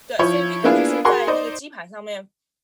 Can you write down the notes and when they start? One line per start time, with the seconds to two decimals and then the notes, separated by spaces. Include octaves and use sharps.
0.19 F3 E4 C#5
0.64 A#3 B3 D4 E4 F4 G#4
1.05 F#4 G#4 A#4 C6
1.27 D#4 C5 D5 D#5